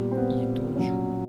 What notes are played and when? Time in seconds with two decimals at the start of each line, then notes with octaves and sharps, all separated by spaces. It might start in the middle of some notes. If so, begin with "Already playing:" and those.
Already playing: A#2 G3 B3
0.11 C4
0.17 B3
0.76 A#2 F#3 C#4